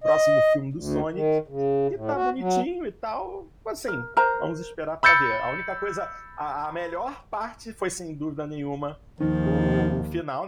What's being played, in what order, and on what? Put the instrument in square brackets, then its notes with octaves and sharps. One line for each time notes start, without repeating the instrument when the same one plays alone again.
[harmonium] D#5
D2
D#3
C#3
A2
F#4
F#3
[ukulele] A#4
A#4 C5 A#5
[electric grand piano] B5 E6 G6 A6 C#7
[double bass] D#2 [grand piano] D#3 [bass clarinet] F3 [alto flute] D#4